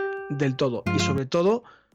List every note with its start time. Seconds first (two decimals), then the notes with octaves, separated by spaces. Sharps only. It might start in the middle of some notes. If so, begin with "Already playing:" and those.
Already playing: G4
0.86 G2 F3 G#3 F4
0.99 F4